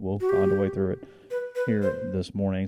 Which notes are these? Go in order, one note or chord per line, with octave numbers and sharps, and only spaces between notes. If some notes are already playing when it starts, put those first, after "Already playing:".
F#4
G4
B4
B4
C5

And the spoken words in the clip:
We'll find a way through it here this morning.